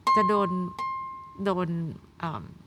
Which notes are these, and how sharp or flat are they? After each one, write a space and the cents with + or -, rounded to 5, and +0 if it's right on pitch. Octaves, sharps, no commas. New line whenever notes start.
C6 +25
C6 +20